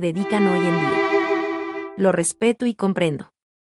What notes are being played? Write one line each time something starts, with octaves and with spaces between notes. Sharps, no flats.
E4 G4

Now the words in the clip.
dedican hoy en día. Lo respeto y comprendo.